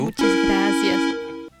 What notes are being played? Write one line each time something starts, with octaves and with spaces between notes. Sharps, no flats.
C#4 E4 A#4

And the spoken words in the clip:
Muchas gracias.